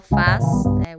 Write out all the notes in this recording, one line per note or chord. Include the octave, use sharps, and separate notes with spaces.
C#2 C#3 G#3
C2 A2 C3
A#2 C#3 E3
A#1 D#3 G3 B3
B1 G2 C#3 B3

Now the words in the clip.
faz, né,